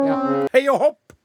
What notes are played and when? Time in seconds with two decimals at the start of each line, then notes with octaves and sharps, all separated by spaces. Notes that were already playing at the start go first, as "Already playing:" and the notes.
Already playing: C#4 C#5
0.09 C4
0.24 C#3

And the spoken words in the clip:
ja. Hei og hopp!